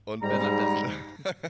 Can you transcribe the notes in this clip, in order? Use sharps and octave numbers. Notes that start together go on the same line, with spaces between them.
G#2 G3 A#5